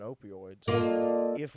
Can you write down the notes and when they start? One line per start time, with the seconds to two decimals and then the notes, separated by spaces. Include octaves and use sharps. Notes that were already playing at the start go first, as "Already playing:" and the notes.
0.68 A#3 F4 A4 D5 D#5